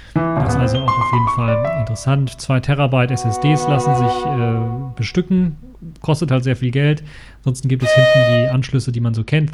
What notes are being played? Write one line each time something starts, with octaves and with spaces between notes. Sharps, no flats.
E3
D#1
B3
C4
G7
C6
C6
B5
C#6
D5
E5
B3 F#4
D#5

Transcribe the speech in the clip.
Das ist also auch auf jeden Fall interessant. 2 Terabyte SSDs lassen sich äh, bestücken, kostet halt sehr viel Geld. Ansonsten gibt es hinten die Anschlüsse, die man so kennt.